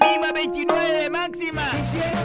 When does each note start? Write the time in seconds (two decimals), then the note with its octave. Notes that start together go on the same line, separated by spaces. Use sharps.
0.01 D#4 F4 G#5
0.69 D#3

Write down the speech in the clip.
mínima, 29 de máxima. Quisiera